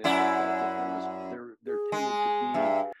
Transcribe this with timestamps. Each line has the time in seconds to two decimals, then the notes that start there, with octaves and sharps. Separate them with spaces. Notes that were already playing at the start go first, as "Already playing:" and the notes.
0.04 F#2 E4 D5 F#5
1.66 G#4
1.92 G#3
2.54 G2 E5